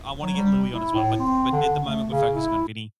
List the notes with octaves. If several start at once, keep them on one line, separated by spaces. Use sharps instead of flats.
F#3
G3
E4
A2
C4
D3
A3
C#3
E4